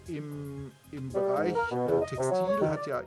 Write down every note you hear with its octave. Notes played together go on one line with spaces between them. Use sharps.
G3
G#2
A#4
B2
E2
D#5
C3
F#3
C#5
D#3
D5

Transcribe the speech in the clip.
im, im Bereich äh, Textil hat ja